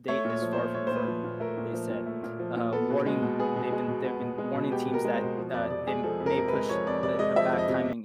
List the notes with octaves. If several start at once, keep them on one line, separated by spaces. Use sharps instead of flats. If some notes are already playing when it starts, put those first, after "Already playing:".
A3 C#5
A#2 C#5
F3
A#2 C5
A3 C#5
C5
A#2 B4
F3
A#2
A3 A#4
A#2
F3
A#2
A3
A#2
F3
A#2
B3 A4
B2
G#3
B2
B3 G#4
B2
G#3
B2
B3
B2
G#3
B2
B3 G4
B2
A#4
G#3
C5
B2
F3
F2 D5
C3 D5
G#3 G#4
F3 A4
F2
A#4
C3
G#3 B4
F3 C#5
F2 D5
C3 D5
G#3 D#5
F3 E5
F2
D#5
C3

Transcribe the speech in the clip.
date is far from firm. They said, uh, warning they've been they've been warning teams that uh, it may push a back timing